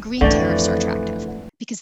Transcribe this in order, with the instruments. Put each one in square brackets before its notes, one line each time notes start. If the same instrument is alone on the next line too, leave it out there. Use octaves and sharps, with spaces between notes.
[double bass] F2 E3 [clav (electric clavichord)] D3 [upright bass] A3 [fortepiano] D5 G5 C#6